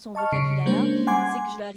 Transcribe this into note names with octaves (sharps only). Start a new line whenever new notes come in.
D#5 A5 C#6 F6
C#3 C#4
G3 G#3 A#3 C#4 D4 C5
F#5 G#5 C6 D6 G#6
G#5